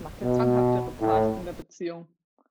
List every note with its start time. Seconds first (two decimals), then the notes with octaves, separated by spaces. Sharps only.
0.23 B2
1.01 A2